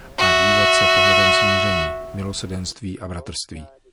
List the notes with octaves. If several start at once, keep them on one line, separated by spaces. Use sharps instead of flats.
F#4 E5